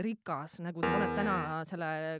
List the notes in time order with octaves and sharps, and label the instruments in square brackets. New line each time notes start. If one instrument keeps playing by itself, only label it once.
[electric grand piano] E2 [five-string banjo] A#4